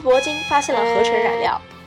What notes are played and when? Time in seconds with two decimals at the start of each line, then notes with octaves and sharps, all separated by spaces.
0.12 G#5
0.72 A#3